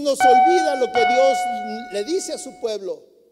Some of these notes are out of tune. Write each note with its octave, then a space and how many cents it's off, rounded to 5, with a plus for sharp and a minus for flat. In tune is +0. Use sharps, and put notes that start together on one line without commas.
F#5 +30
F#5 -25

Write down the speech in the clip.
nos olvida lo que Dios le dice a su pueblo.